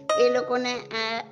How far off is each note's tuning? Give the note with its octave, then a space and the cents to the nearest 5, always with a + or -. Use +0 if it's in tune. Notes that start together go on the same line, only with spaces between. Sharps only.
D#5 +0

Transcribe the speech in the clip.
એ લોકોને આ,